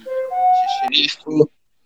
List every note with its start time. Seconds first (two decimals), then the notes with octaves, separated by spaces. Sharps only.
0.06 C5
0.30 F#5
0.65 G5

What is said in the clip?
del sceriffo.